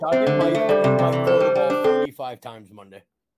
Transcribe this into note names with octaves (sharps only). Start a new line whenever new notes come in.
C4 C5 E5
D3
E4
A3
G3 A4 D5
C3
C3
E3
A4 C5
G3
G3
D4
C4 A4